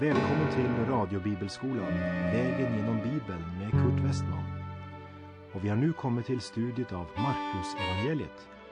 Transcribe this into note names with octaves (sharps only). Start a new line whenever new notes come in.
F#1 G2
F2 C#4 D4 D#5
F#2 C#3
D4
A#4 C#5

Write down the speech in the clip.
Välkommen till radiobibelskolan Vägen genom Bibeln med Kurt Westman. Och vi har nu kommit till studiet av Markus evangeliet.